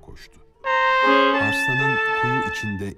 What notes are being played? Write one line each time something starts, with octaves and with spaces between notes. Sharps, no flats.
C5 A#5
C#4 G#4
A5
A4